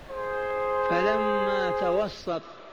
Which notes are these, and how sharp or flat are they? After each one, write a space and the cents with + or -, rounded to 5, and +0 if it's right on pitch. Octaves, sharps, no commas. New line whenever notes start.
G#4 +0 C5 +0